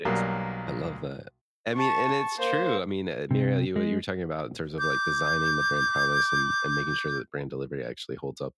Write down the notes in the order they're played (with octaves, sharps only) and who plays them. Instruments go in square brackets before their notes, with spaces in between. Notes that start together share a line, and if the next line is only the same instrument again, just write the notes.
[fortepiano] B1 F#3 G3 A#3
[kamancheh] A5 C#6
A#3 C5
[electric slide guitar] C3
G#3
[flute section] D6 G6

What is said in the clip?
is. I love that. I mean, and it's true. I mean, uh, Muriel, you you were talking about in terms of like designing the brand promise and and making sure that brand delivery actually holds up.